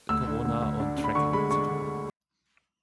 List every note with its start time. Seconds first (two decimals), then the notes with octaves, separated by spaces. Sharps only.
0.09 D2 E6
0.28 D3
0.45 D2
0.62 D2
0.80 D4
0.98 D4
1.04 B5
1.15 D3 C#6
1.33 G#3 B5
1.51 D4 C#6
1.68 D3